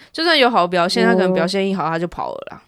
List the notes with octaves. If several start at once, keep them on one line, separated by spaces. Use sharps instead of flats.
F#3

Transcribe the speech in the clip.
就算有好的表现，他可能表现一好他就跑了啦。